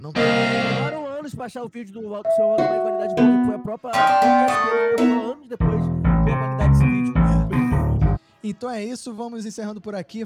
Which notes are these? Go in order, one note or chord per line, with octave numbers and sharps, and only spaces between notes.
C2 A#3 D#5 F5
E5
F#4
B3
F3 C#4 D#4 G5 C6 F6
D4
B3
A3 F#5 C#6 D#6
A#4
B3 E4 E5 A#5
E1
A1
C3
C#2
B2
A1
B2
D1
G1